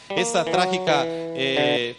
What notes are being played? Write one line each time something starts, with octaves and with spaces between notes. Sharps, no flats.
G3
A#3
E3
F#3
E3
D3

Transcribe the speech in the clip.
Esa trágica eh,